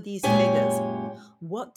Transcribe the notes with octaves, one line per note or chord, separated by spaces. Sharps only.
F#2 A#2 G#3 G4 C#5 G#5